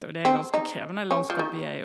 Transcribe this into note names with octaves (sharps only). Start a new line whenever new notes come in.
C4
D#4
C#4
F3
D#3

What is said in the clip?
og Det er ganske krevende landskap vi er i.